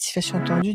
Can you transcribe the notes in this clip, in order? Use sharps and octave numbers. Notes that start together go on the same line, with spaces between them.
C#3 G#3 B3 E4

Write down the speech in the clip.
Situation tendue,